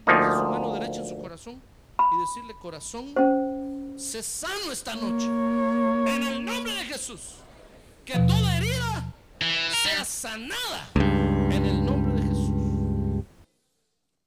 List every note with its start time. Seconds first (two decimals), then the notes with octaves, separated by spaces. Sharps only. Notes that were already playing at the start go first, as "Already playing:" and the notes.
0.07 D2 F3 A#3 D#4
1.99 B5
3.16 C#4 C5
4.96 A#3 C#5
8.14 D#2 B2 F3
9.41 E3
9.73 A#4
9.85 G3
10.96 C#2 G2